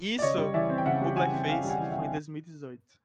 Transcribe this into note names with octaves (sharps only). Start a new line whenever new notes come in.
D5
C#3 C#5 D#5
G3
E3 D5 E5
C4
G5
C#3 E5 F#5
G3
E3 F#5 G#5
C4
C#3 F5 G5
G3
F#5 G#5
E3
E5 F#5
C4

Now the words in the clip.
Isso, o blackface foi em 2018.